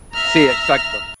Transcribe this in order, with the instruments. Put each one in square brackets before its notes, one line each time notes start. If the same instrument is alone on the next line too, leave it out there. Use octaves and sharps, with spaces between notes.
[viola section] E5 A#5 [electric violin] F6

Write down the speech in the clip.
Sí, exacto.